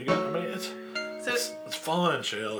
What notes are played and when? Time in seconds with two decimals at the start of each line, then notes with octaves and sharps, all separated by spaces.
0.08 E3 F#3 A3 D#4 F#4 C#5 E6
0.95 D#4 F6 C7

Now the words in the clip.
You got. I mean, it's So it's, it's fun, Shell.